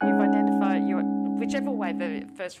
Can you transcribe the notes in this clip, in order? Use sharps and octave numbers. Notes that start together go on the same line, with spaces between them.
G#3 C#4 D#4 F#5 G#5 F#6